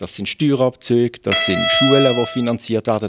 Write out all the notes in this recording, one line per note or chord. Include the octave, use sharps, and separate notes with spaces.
E5